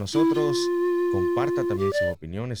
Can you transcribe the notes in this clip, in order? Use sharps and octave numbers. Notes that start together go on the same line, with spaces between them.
E4
F4
G4
D5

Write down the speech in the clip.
nosotros, comparta también sus opiniones,